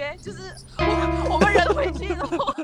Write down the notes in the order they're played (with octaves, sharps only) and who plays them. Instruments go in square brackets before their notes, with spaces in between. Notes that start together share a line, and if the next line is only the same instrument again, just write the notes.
[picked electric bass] C#2 [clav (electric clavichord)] E4 F4 D#5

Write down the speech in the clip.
哎，就是我我们人回去，然后